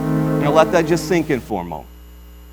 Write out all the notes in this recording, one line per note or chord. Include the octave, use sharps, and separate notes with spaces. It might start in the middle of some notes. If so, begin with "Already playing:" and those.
Already playing: D#3 A3 C4